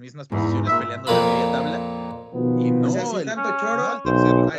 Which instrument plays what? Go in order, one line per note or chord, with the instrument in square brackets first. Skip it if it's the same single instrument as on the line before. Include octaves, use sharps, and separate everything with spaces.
[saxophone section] E2 [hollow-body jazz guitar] G#2
[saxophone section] A#2 E5
[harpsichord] F2 A#2 A#3 F4 B5
[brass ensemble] B2 D#3 F3 B3
[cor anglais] C#4
[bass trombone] B1 [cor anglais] C5